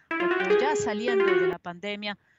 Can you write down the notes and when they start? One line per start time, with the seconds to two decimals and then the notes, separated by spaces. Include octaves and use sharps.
0.11 E4
0.20 F4
0.31 F#4
0.40 G4
0.50 G#4
1.08 G4
1.20 F4
1.28 F#4